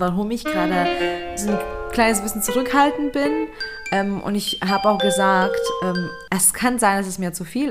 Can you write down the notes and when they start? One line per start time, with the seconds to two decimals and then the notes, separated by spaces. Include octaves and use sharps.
0.46 D#4
0.71 C#4
0.85 F4
1.00 F3
1.48 F4 A4 C#5 D5 G5 G#5
2.11 F#5 G5 E6
2.48 B4
3.25 A4
3.60 G6
3.86 D7
4.47 G7
4.68 G5
5.00 C5
5.42 A#4
5.66 C6
5.95 G6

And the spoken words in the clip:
warum ich gerade so ein kleines bisschen zurückhaltend bin. Ähm, und ich habe auch gesagt, ähm, es kann sein, dass es mir zu viel